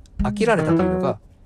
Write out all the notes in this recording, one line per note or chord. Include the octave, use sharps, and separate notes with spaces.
G#3
C#3
D#3
E3
F#3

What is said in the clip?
飽きられたというのが、